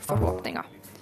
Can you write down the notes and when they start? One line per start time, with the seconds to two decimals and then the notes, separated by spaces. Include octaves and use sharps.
0.09 D3
0.15 A2
0.21 E2
0.27 F#2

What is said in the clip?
forhåpninger.